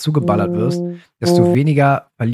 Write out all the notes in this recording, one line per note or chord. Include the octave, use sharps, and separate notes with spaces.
F3
F3